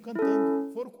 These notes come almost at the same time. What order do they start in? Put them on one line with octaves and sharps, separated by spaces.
E4 A4 C#4